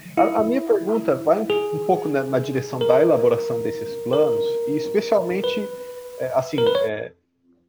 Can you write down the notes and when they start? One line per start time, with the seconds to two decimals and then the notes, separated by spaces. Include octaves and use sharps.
0.17 E4
1.50 G#4
2.81 A#4
4.13 A#4
5.44 B4
6.58 A#4
6.67 B4
6.75 C#5